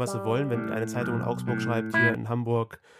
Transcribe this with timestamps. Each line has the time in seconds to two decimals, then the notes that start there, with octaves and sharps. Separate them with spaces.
0.07 G3
0.54 A2
1.00 B1
1.47 A2
1.94 A2 E4